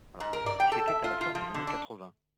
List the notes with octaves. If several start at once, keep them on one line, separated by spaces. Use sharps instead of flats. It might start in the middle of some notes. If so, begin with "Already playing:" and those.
G#2
A#4
D5
G5
A4
E5
F4
F4
F3
D3
D4